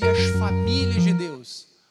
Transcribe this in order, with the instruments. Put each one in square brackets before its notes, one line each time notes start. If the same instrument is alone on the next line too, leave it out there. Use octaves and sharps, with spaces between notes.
[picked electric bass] F#2 [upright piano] A#4
[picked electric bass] F#2
F#2
F#2
F#2
F#2
F3